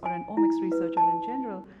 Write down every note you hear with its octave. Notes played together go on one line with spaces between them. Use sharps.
G#5
E4
B4
A5